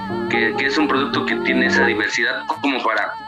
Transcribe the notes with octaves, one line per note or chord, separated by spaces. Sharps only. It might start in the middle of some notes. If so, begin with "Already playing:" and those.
Already playing: G2
A#2 F4
A#2
G#4
G3
G#4
G3
G3 G#4
A#2
A#2 G4
G3 F4
G2 E4
G2 F4
A#4
G#4